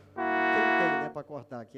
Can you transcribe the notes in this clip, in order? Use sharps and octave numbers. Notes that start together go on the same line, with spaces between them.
A#3 E4 F#4